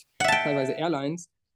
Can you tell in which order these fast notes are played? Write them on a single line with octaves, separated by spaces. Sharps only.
F#5 E5 A5 G5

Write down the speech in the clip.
teilweise Airlines,